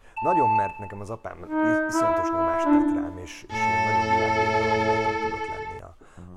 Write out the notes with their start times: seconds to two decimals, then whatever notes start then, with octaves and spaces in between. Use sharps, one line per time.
0.17 A5
1.44 D#4
1.92 E4
2.28 E4
2.65 D4
3.52 A2 A4